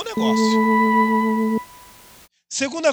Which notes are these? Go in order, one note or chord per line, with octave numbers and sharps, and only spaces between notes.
A3 B5